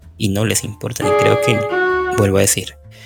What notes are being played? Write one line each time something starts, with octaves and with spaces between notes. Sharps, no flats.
G#4 D5
F#4